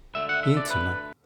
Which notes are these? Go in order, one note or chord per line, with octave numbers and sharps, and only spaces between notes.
D2 D3 A3 E5
F#5
E5
D5
B4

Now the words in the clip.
因此呢，